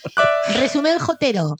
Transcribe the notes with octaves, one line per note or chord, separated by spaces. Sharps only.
D5 E5 D6 F#6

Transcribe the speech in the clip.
Resumen jotero.